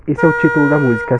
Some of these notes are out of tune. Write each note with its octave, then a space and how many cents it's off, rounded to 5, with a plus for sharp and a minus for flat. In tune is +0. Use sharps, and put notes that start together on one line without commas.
A#4 +35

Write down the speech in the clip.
Esse é o título da música.